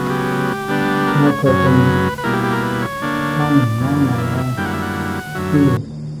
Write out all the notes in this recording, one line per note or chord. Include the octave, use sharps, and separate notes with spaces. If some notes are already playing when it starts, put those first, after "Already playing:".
Already playing: C#3 F#3 B3
G4
D3 G3 B3 D4
A#4
C#5
F#2 C#3 F#3 C#5
B4
B4
B2 G3 A#3 E4 A#4
G4
G4
A#4
B4
C#5
D3 A#3 D4
D5
F#2 E3 A#3
E5
E5
F#2 D3 G3 A#3 E4 G5
F#5
E5
F#5
F#2 D3 F#3 E5
C#5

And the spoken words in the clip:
เราเคยเป็นพระหนุ่มน้อยมาแล้วนี่เลย